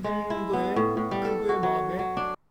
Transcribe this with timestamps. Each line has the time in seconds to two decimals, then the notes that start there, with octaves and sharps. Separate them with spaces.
0.04 G#3
0.30 E4
0.53 B3
0.76 A2
0.97 A2
1.11 G3
1.25 A4
1.49 F#4
1.63 F#3
1.99 F#3
2.17 D4